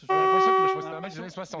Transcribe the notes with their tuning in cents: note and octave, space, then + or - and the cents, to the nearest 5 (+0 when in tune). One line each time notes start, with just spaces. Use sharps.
F#4 +45